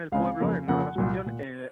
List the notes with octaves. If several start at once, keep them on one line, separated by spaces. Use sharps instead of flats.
C#2 C#3 G#3 C4 F5
F2 C#3 F3 A#3
F2 C#3 F3 A#3 F#5
C2 A#2 F#3
A#2